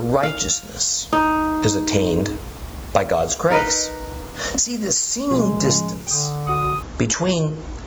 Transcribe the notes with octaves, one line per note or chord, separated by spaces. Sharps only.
F5
D#4
D#4 A#4 B4 D#5
B2 F3 G#3 G#4
A2 C#3 F3
D3 G5 D#6
F#4 F#5 D#6